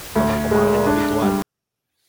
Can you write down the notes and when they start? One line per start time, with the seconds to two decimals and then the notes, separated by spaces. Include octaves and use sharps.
0.16 D2
0.51 G#3
0.86 D4
1.22 G3